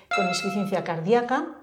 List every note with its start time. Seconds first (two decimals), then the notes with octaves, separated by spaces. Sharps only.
0.11 F5 E6